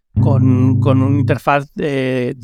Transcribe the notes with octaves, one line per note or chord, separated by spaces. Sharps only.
G#2 C3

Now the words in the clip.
con, con una interfaz